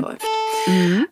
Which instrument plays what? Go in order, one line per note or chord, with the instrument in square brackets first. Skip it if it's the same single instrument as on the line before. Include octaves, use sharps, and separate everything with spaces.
[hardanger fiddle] A4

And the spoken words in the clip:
läuft. Mhm.